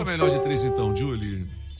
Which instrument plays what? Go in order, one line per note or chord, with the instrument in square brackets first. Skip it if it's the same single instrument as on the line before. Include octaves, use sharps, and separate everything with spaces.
[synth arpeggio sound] F#4 C#5 [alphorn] G4